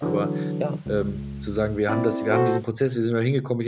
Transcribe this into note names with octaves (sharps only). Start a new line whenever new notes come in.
D3 E3 F#3
C#2
C4 E4 D5
F#4 A4 C5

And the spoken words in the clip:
Aber ja. Ähm, zu sagen, wir haben das, wir haben diesen Prozess, wir sind mal hingekommen, ich